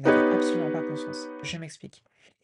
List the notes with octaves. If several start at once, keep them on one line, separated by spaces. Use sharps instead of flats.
B3 D#4 G4 B4 C#5